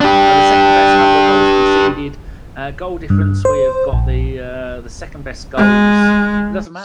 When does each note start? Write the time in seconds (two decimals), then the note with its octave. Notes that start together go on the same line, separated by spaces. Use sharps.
0.01 D4 G4
3.10 G2
3.45 C5
3.93 A#1
5.57 G#3